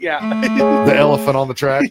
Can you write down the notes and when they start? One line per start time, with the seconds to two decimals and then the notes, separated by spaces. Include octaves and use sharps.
0.20 A3
0.60 G#4 C#5